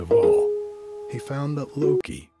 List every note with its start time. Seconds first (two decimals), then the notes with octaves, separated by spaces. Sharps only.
0.11 A#4
0.23 G#4
1.82 F#4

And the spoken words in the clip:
of all, he found that Loki